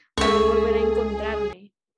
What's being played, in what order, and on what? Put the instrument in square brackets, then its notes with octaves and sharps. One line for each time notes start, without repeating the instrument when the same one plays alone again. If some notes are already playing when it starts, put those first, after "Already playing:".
[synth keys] C#2 [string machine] G#4 [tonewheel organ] A4 [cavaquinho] E5 C#6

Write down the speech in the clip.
poder volver a encontrarme